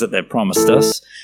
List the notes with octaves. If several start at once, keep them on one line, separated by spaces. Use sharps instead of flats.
E3 A3 E4 A4